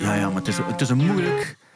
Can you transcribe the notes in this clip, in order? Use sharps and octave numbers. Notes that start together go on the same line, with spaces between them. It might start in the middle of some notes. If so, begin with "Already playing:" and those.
Already playing: E3
D4
C#4
F3
D3 D4
C#3
G#4